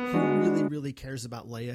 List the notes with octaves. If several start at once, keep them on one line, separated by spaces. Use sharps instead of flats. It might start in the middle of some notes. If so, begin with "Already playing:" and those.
Already playing: B3
G#3 D4 F#4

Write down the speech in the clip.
He really, really cares about Leia.